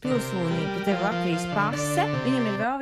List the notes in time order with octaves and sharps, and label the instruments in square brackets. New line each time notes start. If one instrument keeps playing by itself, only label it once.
[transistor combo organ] D3
[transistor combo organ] C3 [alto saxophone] A#4
[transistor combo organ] G3
G3
F3
F3
F3
D3
[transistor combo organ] D3 [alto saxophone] D5
[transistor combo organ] C3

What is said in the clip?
pilsonība, ka tev ir Latvijas pase, viņam ir vēl